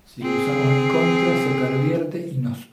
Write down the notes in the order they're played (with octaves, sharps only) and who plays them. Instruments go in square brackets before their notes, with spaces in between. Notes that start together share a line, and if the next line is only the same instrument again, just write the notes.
[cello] C4 G#4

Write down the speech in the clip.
Si lo usamos en contra, se pervierte y nos